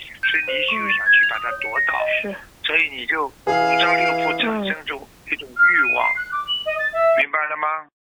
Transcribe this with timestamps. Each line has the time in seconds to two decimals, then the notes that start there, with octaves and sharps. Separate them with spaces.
0.23 G6
0.35 D#7
0.48 C5
0.68 C#6
0.89 A6
1.06 G#6
1.23 F7
1.34 D#6
1.48 C#5
1.62 C#7
1.76 A#6
1.99 D#5
3.47 E3 G#4 F5
5.56 F6
5.83 D#7
6.00 C7
6.16 F#6
6.32 D6
6.47 F#7
6.65 D#5
6.79 A6
6.93 E5